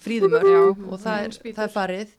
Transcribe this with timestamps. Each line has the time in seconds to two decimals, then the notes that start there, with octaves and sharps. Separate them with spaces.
0.21 G4
0.31 A#4
0.42 G4